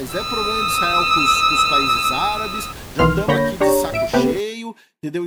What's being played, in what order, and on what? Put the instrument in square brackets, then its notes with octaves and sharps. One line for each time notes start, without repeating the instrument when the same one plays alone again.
[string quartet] D#6 E6
[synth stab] B1 D#3 E3 B3 C6 F6
D3 A#3 C#5 B5 G6 A#6
D4 G4 C#5 A#5
A1 E5 D7
C3 A3 B3 G4 B4